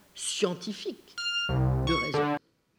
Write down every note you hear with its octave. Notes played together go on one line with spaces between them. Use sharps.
F6
C2
C#6
D3